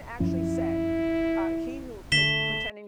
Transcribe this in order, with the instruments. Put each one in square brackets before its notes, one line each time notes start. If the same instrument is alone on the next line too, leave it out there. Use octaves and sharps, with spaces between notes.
[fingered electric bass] F#2 F3 C#4 [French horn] E4
[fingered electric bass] D3 [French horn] A3 [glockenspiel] B6 E7 G7